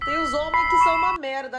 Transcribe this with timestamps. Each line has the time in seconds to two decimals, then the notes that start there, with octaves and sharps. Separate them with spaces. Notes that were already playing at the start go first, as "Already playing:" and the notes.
0.01 E6 B6
0.54 B5 C7
0.81 C#6 C7 E7